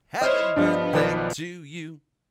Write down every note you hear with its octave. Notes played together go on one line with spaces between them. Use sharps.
E4 C5 C#5 D#5 F6
G2 F3 B3 D4
B1 D#3 F3 B4 D5